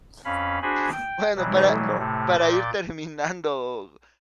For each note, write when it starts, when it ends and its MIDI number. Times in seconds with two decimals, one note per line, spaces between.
0.25 0.59 41
0.25 0.59 61
0.25 0.59 77
0.25 0.59 83
0.62 0.90 62
0.62 0.90 66
0.62 0.90 68
0.62 0.90 72
0.62 0.90 80
0.62 0.90 83
0.92 1.28 79
1.36 1.97 47
1.36 1.97 52
1.36 1.97 54
1.36 1.97 55
1.98 2.35 45
1.98 2.35 48
1.98 2.35 57
2.38 2.71 46
2.38 2.71 74
2.38 2.71 91
2.38 2.71 93